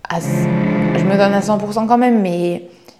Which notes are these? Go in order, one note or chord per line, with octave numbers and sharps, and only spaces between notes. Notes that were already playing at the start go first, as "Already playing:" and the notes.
C#3 E3 F3 G#3 D4